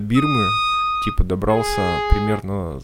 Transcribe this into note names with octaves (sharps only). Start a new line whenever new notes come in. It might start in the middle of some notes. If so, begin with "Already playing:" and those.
D#6
G#4